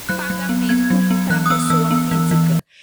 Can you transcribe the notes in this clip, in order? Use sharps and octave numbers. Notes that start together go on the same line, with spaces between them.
F#3 F#6
F#3
B3
B3 G#6
F#3
B3
E3 F#6
D#6
B3 E6
E3 E6
B3
E3
E3